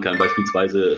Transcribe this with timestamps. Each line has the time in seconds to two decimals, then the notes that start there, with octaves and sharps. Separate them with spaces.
0.13 A6
0.17 C7
0.20 D6
0.24 C#7